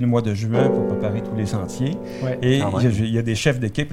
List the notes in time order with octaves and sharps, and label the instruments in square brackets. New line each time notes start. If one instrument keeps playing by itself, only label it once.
[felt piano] G3 A3 B3 F#4 A#4 C#5